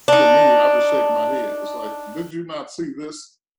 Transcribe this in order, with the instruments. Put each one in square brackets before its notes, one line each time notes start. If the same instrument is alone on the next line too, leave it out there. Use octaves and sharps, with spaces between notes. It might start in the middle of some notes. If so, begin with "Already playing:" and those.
[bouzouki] D4 D#4